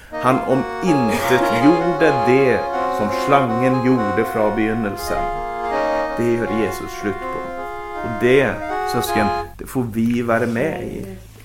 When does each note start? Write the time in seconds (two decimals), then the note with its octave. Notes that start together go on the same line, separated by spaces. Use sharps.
0.12 A#3 D#4 D#5
0.30 F4 F5
0.49 A#3 F#4 F#5
0.86 C#4 G#4 G#5
1.23 F4 A#4 A#5
1.43 A#4 A#5
1.61 C#4 G#4 G#5
1.73 F5
1.79 F#4 F#5
1.98 F4 G#4 G#5
2.36 C#4
2.73 C4 F#4 F#5
3.10 F4 F#4 F5
3.48 C4 F#4 F#5
3.72 G#4 G#5
3.85 F#4
3.97 F#4 F#5
4.21 F4
4.59 F4
4.97 G#4 F5
5.06 D#5
5.16 F4 F5
5.34 A#3
5.63 F5
5.71 C#4 D#4 D#5
6.09 C#4
6.46 F4 F#4 F5
6.83 F#4
7.21 C4
7.57 G#4
7.95 D#4
8.33 D#4
8.61 F5
8.69 F#4 G#4 F#5
9.06 F4 G#4 G#5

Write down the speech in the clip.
Han om intet gjorde det som slangen gjorde från begynnelsen. Det gör Jesus slut på. Och det, sösken, det får vi vara med i.